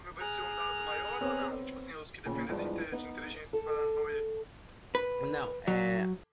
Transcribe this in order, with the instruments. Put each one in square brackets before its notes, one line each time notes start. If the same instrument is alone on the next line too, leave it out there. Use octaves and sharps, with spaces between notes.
[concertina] G#4 A#5 F#6 [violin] F6
[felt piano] B3 C4 C#5
[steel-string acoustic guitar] D#2 A#2 C#3
E2 G2 F3 G#3 D#4
B3 D#4
A4
[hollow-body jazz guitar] B4
F#3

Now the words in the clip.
O meu vai ser um dado maior ou não? Tipo assim, os que dependem de, inte- de inteligência para não ir. Não, é.